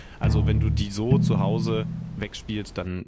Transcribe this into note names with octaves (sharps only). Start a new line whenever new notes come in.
D2 A2 D#3
B2 E3 G3 A3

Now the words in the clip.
Also wenn du die so zu Hause wegspielst, dann,